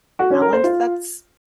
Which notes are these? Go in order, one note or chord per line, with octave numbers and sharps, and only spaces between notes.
F#4
C#4
A#4
C5
F4